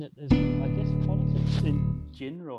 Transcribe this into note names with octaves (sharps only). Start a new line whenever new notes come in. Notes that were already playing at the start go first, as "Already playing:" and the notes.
D1 B3 D4